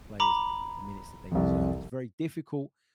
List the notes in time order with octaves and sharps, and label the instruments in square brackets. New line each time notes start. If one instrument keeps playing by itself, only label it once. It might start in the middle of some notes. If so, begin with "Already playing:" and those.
[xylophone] A#5 B5 D6
[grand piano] C2 F2